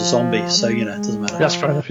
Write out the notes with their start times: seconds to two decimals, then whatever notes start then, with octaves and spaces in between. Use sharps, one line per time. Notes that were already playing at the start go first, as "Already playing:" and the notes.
Already playing: F3
0.59 G#3
0.96 G#3
1.32 F3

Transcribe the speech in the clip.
a zombie, so you know, it doesn't matter. That's fair enough.